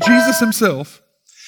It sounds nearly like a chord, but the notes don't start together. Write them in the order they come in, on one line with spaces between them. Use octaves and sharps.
E5 B5 G6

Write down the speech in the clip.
Jesus himself.